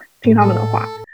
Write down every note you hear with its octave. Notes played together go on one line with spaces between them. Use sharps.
A2
A4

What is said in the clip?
听他们的话，